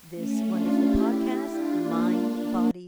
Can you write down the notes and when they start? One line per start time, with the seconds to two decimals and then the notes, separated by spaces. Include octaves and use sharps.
0.14 A3 C#4
0.47 D4 F4
0.80 E4 G4
1.47 D4 F4
1.81 A#3 D4
2.14 A#3 D4